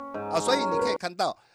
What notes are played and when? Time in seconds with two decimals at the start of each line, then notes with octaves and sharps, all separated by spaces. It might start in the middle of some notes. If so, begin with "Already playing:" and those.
Already playing: C#4
0.14 G#2
0.46 F#3 C#4
0.72 A#4
0.79 B4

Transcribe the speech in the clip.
啊，所以你可以看到，